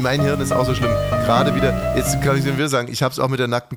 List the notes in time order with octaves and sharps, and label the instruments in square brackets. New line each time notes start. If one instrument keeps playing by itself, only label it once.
[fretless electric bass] F#2 [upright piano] D#5
[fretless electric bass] C#3
[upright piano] D#5
[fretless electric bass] G1
[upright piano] D5
[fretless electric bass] G1
[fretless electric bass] A#2 [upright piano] D#5
[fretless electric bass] F#3 [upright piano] E5
[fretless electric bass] B1 [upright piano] E5
[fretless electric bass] B1 [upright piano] E5
[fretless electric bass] C#3 [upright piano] F5
[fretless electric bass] E3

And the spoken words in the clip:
Mein Hirn ist auch so schlimm. Gerade wieder, jetzt kann ich dir wieder sagen, ich habe es auch mit der nackten